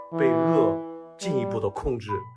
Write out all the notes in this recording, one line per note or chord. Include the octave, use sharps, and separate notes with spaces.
E3
G3